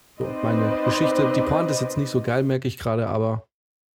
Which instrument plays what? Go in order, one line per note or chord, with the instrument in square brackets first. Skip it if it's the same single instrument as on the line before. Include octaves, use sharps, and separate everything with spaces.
[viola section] C4 D#4 B4 C5 D5 D#5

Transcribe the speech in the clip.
So, meine Geschichte, die Pointe ist jetzt nicht so geil, merke ich gerade, aber